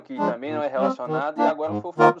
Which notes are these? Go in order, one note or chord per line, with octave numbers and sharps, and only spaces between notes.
F3 G#3 D4
A#2
G3 C4
D#3
A#3 D4
G#2
D#3 A#3 F4 A#4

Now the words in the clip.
que também não é relacionado, e agora foi o Fábio